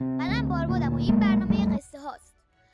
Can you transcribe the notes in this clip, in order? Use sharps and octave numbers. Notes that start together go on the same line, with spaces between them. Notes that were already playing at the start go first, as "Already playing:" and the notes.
Already playing: C3
D2
A#2
B1 G#3 A#3
F2 G3 A3